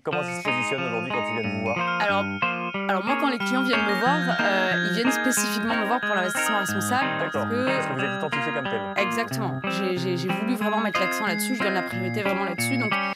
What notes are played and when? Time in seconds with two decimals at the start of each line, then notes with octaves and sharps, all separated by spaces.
0.13 F3 D#7
0.28 C#7
0.45 G#3 D#4
0.62 F7
0.78 F3 D#7
0.94 D#7
1.10 G#3 D#4 D#7
1.27 C#7
1.44 G2 D#7
1.66 D#7
1.76 F3 A#3 F4 C5
1.88 F6
2.09 G2
2.42 F3 A#3 F4 C5
2.74 G3
3.07 A#3 C#4 G#4 C#5
3.40 G3 F6
3.57 F6
3.73 A#3 C#4 G#4 C#5 G6
3.89 A#6
4.01 G6
4.05 F3 G#6
4.22 G6
4.31 F6
4.39 A#3 D#4 G#4 G6
4.56 G#6
4.71 F3 G#6
5.05 A#3 D#4 G#4
5.37 G#3
5.70 C4 D#4 A#4
6.03 G#3 G#6
6.25 F6
6.35 C4 D#4 A#4
6.46 D#6
6.68 G#2 G6
7.01 D#3 G3 C4 D#4
7.34 G#2
7.67 D#3 G3 C4 D#4
7.99 G3 G#6
8.32 A#3 F4
8.65 G3
8.98 A#3 F4
9.31 C3
9.64 G3 C4
9.96 C3
10.29 G3 C4
10.61 G#3 G#6
10.94 C4 F4 C5 D#5 C7
11.27 G#3 C7
11.60 C4 F4 C5 D#5
11.92 A#2
12.25 G3 C#4 G4
12.58 A#2 C#7
12.80 C#7
12.91 G3 C#4 G4